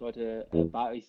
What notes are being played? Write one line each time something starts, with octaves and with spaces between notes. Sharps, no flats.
E2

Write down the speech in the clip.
heute äh, bei euch